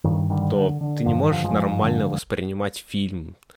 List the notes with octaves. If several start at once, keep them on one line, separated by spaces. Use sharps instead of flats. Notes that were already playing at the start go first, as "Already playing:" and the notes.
G2 D#3
D3 D#3 G3
D3
D3
G2 D3 F3
D#3
G2 D3 F3
F3 G#3
G2
D3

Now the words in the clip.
то ты не можешь нормально воспринимать фильм.